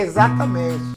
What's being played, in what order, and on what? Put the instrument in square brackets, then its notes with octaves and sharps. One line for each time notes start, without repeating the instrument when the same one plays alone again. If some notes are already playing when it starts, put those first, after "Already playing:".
[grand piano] B2